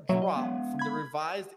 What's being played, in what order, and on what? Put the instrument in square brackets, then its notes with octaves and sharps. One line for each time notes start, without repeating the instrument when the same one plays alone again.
[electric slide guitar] B2 A#3 E5 [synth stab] F#3
[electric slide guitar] D#5
G#3 B3
[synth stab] B5 G#6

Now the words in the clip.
drop from the revised